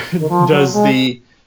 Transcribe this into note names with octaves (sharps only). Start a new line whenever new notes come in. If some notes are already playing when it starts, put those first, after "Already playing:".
D#3
F3
F#3
G#3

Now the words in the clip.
does the